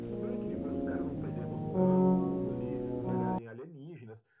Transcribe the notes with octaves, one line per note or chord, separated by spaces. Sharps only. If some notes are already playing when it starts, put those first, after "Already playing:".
Already playing: A#1 A#2
G#3
F#1 F2 C#3
A#1 G#2 D#3
C#2 C#3 F#3
C#2 B2
B1 B2 F#3